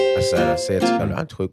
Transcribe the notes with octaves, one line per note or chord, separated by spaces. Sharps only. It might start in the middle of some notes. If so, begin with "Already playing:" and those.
Already playing: G4 C5
G2 G3 A#3 F4
C3 A#3 F4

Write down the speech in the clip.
Alltså så här, säga till sig själv, Mm. jag är inte sjuk.